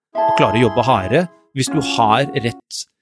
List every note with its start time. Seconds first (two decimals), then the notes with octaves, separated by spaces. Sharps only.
0.15 E4 G#4 E5 A5 C6
1.67 C#4 F4 F#4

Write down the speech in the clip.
og klare å jobbe hardere hvis du har rett